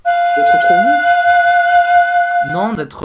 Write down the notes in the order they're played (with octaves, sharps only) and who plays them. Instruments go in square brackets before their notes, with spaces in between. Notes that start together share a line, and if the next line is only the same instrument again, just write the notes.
[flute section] F5 F#6